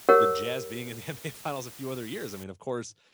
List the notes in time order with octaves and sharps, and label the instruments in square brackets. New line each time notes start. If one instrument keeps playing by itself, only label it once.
[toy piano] G4 A#4 C#5 F#5 E6